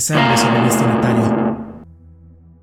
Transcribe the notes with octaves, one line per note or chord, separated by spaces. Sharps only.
A2 C3 A#3 B4 F5 A#5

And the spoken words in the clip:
sangre sobre el destinatario.